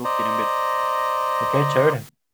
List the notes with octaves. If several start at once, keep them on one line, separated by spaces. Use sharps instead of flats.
C5 D5 D#5 A#5